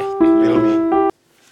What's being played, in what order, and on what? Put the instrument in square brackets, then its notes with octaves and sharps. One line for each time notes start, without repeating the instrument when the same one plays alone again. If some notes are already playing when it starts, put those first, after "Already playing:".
Already playing: [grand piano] G4
E4
E4
G4